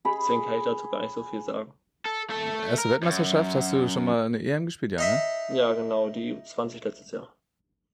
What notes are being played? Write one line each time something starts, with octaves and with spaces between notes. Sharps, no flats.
G#4 B5
A4
A3 A4
A#4
F#2
D#4 D#5 E5